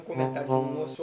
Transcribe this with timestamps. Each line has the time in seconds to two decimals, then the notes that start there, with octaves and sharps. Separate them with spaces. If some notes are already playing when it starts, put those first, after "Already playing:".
0.16 C3
0.48 C3